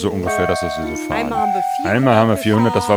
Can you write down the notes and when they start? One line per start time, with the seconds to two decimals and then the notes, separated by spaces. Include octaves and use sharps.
0.26 D#5 E5 F#5 C#6 G6 C#7
0.83 D#4 F4 C#7
1.35 F#5 G5
2.03 E5
2.54 A#5 B5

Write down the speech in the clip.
so ungefähr das, was wir so fahren. Einmal haben wir 400 Einmal haben wir 400, das war